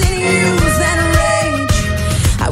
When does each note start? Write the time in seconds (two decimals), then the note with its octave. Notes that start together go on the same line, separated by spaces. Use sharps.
0.19 F#2 A#2 D3 A#4 C5 F5
0.61 D#5
1.70 G#3 D#5